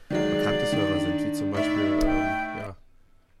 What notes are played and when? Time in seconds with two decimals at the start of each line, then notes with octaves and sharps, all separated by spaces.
0.10 D#3 F#3 G#3 D5
0.72 D#3 D4
1.54 A2 D#4 D5 E5
2.06 G5